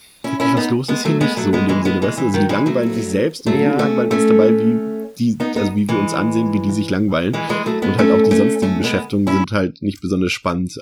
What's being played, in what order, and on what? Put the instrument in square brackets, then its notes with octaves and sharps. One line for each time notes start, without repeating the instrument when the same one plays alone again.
[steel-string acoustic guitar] C#4 E4
C#4 E4
B3 D#4
G#3 B3
F#3 A3
G#3 B3
F#3 A3
G#3 B3
E3 G#3
G#3 B3
E3 G#3
E3
D#3 F#3
E3 G#3
F#3 A3
F#3 A3
A3 C#4
A3 C#4
B3 D#4
B3 D#4
E3 G#3
E3 G#3
E3 G#3
F#3 A3
G#3 B3
A3 C#4
A3 C#4
A3 C#4
G#3 B3
C#4 E4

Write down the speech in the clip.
wirklich was los ist hier nicht, so in dem Sinne, weißt du? Also die langweilen sich selbst und ja. wir langweilen uns dabei, wie die, also wie wir uns ansehen, wie die sich langweilen. Und halt auch die sonstigen Beschäftigungen sind halt nicht besonders spannend.